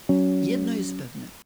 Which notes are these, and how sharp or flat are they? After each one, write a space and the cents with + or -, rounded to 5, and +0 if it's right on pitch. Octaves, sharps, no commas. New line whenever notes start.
F#3 +15 C#4 +20